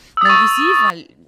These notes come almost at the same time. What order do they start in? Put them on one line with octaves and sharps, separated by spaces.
E6 D#6 A6 C#6